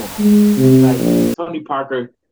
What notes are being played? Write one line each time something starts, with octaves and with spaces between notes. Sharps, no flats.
G#3
C3
A#1